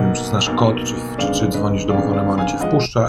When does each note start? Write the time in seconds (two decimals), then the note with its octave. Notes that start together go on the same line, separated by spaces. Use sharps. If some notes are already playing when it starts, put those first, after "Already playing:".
Already playing: B1 B2 A#3 D#5 F#5
0.47 B1 B2 A#3
1.18 G#1 F#2 D3 G#3 B3 D5 F5
1.54 B4 D#5
1.89 G#1 F#2 D3 G#3 B3 D5 F5
2.13 D5 F5
2.38 F5 G#5
2.60 F3 G#3 D#5 F#5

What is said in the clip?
wiem, czy znasz kod, czy, czy, czy dzwonisz domofonem, ona cię wpuszcza,